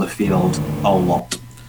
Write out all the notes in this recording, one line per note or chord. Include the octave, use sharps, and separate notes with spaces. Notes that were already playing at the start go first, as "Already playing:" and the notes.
G#1 D2 D#3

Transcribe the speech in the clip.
the field a lot.